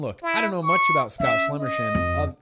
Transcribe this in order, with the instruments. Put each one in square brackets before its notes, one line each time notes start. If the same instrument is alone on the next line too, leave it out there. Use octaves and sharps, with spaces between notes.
[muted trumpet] E4
C#6
[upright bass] C#4 [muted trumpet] E5
[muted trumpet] D#5
[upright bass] F2